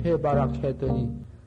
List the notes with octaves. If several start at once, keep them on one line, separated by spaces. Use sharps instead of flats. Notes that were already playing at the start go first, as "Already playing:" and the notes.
Already playing: C2 A#2 G3 A#3
C#2 C#3 G3 A#3
C#2 C#3 G3 A#3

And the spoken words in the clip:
해봐라 했더니,